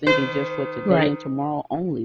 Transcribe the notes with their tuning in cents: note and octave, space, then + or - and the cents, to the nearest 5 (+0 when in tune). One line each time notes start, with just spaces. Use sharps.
D#3 +0 C5 -40